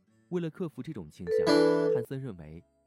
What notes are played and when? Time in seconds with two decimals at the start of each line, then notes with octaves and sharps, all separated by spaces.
1.27 A4 B4
1.47 E3 D4